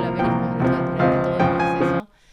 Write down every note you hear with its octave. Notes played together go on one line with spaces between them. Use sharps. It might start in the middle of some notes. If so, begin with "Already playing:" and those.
Already playing: C2 A#2 F3 A#4
C2 A#2 F3 G5
C#2 C3 F3
C#2 C3 F3 F5
C#2 C#3 F3 G5
G#5
C#3 F3